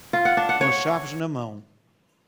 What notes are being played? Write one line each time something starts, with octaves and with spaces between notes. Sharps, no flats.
F4
F#5
D4
F#5
C#5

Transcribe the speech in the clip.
com as chaves na mão